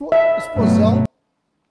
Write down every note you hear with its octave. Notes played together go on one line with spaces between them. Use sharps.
E5
G2 B2 F#3 A3